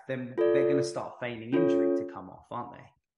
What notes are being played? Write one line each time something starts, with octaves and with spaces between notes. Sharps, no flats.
F4 A4 D5
C#4 F4 A4 C#5